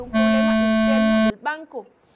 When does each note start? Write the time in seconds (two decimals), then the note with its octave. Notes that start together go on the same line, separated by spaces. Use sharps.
0.14 A3